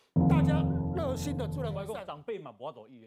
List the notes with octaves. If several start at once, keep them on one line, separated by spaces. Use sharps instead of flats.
F1 D#2